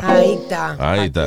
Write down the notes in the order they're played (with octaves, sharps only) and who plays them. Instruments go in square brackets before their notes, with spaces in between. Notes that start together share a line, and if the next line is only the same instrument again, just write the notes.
[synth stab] E3 G3 A#3 C4 F4 C#5